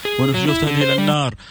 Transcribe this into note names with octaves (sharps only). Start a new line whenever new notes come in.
G#4
F#3
E4
D3
C5
G3